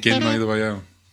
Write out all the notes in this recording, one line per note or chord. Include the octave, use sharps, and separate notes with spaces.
C4
D#4
D4